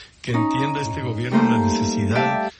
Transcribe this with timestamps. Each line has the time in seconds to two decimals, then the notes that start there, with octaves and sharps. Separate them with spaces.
0.34 C#4 D#4
1.31 G3 A3 A#3 C5
2.15 G4 D5 E5 F5 G5 A5